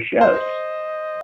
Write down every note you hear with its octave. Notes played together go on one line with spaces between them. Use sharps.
C5 D#5